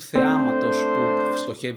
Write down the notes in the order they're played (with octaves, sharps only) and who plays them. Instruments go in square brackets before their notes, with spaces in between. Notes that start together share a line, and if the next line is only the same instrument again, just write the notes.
[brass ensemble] A3 D4 A4 C5 [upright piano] C4